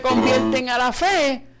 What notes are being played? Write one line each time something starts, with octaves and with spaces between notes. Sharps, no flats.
A2
F#2
A2